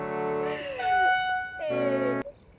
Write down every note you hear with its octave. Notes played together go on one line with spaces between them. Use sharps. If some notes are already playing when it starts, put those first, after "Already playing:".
Already playing: D3 F#3 A3
F#5
B2 A3 C#4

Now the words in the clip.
et